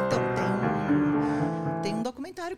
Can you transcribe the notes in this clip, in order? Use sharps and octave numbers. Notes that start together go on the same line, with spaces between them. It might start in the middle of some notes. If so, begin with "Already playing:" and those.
Already playing: C2 C5
B2
C2
D#2
D3
A3
E3
E3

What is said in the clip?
então, tem um. Tem um documentário